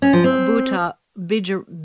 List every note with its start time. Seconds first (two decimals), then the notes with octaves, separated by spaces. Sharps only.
0.02 C#4
0.13 F3
0.24 C4